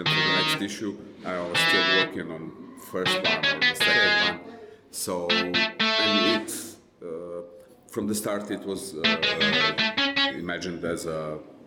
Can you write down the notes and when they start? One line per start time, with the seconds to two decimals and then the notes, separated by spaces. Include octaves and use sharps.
0.06 D#3
1.56 E3
3.06 F#3
3.25 A3
3.43 C#4
3.62 B3
3.81 G#3
5.30 A3
5.55 A3
5.81 A3
9.05 A3
9.23 G#3
9.42 G#3
9.54 B3
9.61 A3
9.79 A3
9.98 C#4
10.17 C#4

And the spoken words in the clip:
and for the next issue. I was still working on first one or the second Okay. one. So, and it uh, from the start it was uh, uh, imagined as a,